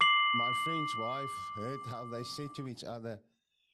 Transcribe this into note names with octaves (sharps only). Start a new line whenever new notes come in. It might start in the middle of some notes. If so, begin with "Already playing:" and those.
D6 C7 F#7